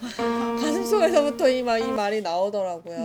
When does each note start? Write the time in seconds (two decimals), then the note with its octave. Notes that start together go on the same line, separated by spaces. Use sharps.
0.19 A#3
1.81 C4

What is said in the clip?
가슴속에서부터 이, 말, 이 말이 나오더라고요.